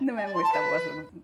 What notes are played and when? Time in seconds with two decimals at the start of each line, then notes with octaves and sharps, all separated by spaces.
0.16 G#5
0.25 D5
0.34 C6
0.43 A5
0.52 B4